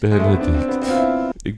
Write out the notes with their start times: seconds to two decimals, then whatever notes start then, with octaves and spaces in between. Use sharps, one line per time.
0.12 G#3
0.19 A3
0.26 B3
0.34 C4
0.41 D4
0.55 C4
0.68 B3
0.82 C4
0.89 F4
0.96 E4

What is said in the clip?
Benedikt. Ich